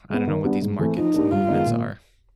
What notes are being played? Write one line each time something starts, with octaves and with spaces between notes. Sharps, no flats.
G#3 B3
D#3
G3 B3 D4
G#2
E3 A3 C4
F3 D#4
A#3 D4 G4
G2 F4
D#3 G#3 B3 D#4
A#2